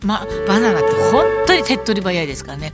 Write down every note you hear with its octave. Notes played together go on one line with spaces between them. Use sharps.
A4 C#5